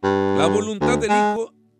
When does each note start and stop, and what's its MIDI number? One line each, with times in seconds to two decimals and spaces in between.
0.04 0.62 43
0.81 0.99 38
1.09 1.33 56